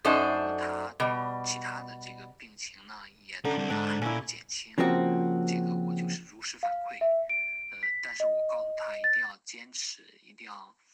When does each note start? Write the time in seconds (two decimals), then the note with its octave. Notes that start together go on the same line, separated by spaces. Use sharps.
0.05 F#2 A3 D4 D#4 C5 A5
1.00 B2 G3
3.45 D3 C#4 A#5
3.58 G3 C4
3.70 G#2 D4
4.01 A#2 C#4 E4
4.78 C#3 F3 A#3 C4 F#4
6.63 F5
7.01 E5
7.29 D7
7.83 B6
8.20 D#5
9.04 A6